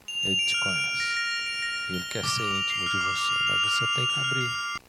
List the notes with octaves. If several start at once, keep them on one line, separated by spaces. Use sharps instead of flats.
F7
F7
D7
F6
D7
D7
A#6
A#6
A#6
D7
A#6
A#6
G7
G7
D6
F7
F7
C7
F6
D6
F7
F7
F7
F6
F7
F7
F6
F6
C7
F6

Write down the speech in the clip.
Ele te conhece. Ele quer ser íntimo de você, mas você tem que abrir